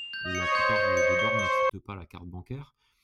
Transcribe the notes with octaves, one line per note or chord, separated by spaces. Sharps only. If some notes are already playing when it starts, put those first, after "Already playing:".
Already playing: F7
G6
D#5
C#5 C#7
C5
G6
C#5
G6
C#7
C#6
C5 C#6